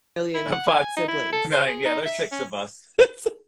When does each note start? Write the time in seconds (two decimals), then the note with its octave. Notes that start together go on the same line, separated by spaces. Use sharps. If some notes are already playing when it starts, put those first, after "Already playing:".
0.35 E4
0.52 F#5
0.69 G#5
0.97 D#4
1.08 E4
1.33 A4
1.52 C5
1.67 G#4
1.86 D#4
2.06 E5
2.32 C#4